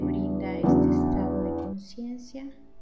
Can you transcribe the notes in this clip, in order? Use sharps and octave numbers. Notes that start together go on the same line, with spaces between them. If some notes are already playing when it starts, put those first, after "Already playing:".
Already playing: E2 C#3 F#3 B3 D4
E2 C#3 F#3 B3 D4